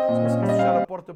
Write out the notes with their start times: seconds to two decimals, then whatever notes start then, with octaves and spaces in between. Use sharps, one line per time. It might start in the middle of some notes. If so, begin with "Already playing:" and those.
Already playing: C4 D#5
0.08 A#2
0.25 C#4
0.42 G3
0.49 D#5
0.59 C4 F5